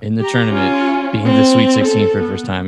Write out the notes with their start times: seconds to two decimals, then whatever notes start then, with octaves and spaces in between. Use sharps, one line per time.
0.20 G4 A#5
0.50 C#4 F4
1.25 C4
1.85 A4
2.22 B3